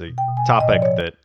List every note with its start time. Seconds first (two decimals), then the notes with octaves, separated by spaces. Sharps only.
0.08 B2
0.18 G5
0.28 B2
0.37 G#5
0.48 A2 G5
0.60 D#5
0.69 F3 D5
0.82 C#5